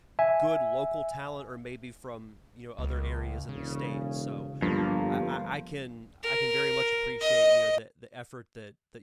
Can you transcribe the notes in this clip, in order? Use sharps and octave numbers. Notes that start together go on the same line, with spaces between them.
E5 G#5
C#2
E1 C#3
G1 G2 F3 A#3
A#4
D#5